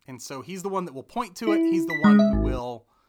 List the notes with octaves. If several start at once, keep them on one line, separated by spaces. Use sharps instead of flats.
E4
B6
G#3
E5
G#1